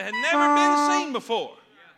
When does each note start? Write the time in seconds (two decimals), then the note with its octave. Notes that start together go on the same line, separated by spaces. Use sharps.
0.13 B5
0.33 D4